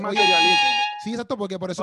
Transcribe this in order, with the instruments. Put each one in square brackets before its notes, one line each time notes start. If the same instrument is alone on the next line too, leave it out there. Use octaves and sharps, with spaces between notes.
[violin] G#5 A#5